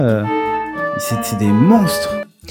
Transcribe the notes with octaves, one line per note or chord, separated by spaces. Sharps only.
D#4 A4
D5
A#3
G#4 B4
D5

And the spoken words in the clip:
euh, c'est c'est des monstres.